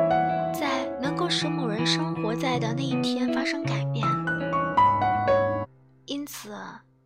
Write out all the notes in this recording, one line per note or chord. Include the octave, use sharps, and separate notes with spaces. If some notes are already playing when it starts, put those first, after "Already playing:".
Already playing: E3 C#5 E5
F#5
E4
C#4
E3
E3
E3
E3
C#3
B3
E4
C#3
E3 E6
F#6
C#4
C#6
G#2 B5
F#5
G#2
C#5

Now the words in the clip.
在能够使某人生活在的那一天发生改变。因此，